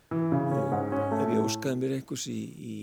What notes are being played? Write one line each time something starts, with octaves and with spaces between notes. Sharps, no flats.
E3
C#3
C#4
G#2
C#4
A3
A2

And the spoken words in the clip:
og ef ég óskaði mér einhvers í, í